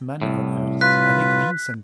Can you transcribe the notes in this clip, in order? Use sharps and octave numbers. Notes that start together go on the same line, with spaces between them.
C2 F2 A2
F4 B4 F#6 B6